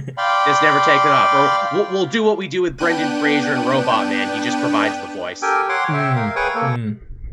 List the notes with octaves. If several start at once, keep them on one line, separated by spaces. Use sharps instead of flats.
D5 F5 G5 B5 C6
B3 D4 G5 F#6 D#7
G4 A4 A#4 G5 G#5
C#5 F#5 G5 C6 D6
E5 G5
A#4 F5
G#4 B4 C#5 G5 C#6 D#6
A#3 A4